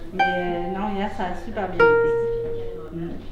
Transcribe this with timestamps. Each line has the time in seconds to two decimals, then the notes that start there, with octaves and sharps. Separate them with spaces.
0.19 G5
1.79 A#4